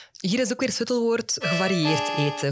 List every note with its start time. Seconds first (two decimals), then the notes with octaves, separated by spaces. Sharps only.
1.41 D5 E5
1.83 D4 G#4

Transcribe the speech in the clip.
Hier is ook weer het sleutelwoord gevarieerd eten.